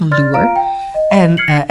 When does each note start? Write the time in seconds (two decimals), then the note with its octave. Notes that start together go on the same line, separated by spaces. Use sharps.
0.11 D5 C6 F6 A6
0.34 F4 F5 A#5 D7
0.56 G5
0.94 D#5
1.37 F6 G#6 C7 C#7 F#7